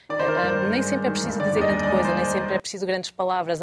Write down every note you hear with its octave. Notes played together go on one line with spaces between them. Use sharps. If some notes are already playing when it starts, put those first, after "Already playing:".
D#3 D5
C5
D#3 A#4
C5
G2
G2
G#3
G#3
D#3
G2
D3 D5
D#2
D#5
G#3
G#3 D5
C5